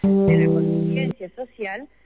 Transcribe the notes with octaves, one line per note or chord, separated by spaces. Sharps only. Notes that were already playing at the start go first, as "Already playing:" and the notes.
G3
E3